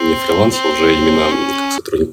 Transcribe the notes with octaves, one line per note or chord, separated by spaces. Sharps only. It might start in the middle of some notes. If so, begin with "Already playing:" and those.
Already playing: C4
C4
C#4